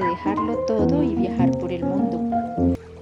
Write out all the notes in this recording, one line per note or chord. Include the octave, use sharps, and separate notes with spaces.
B5
D#4
C6
C5
E2
E4
A#3
C3
C#4
A#3
F5
F2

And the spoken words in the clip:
dejarlo todo y viajar por el mundo?